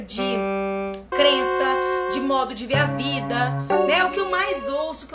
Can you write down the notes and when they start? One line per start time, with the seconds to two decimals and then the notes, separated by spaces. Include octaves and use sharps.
0.18 G3
1.12 F#4 C5
2.73 G#2 C#3
3.70 G3 D4 F#4 C#5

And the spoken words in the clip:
de crença, de modo de ver a vida. Né? O que eu mais ouço, o que